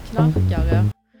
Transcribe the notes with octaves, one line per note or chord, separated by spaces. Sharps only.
D#3
F#2
C2
G#2